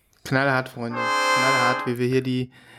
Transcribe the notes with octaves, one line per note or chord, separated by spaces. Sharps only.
C4 D4 G#4 C5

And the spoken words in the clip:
Knallhart, Freunde. Knallhart, wie wir hier die,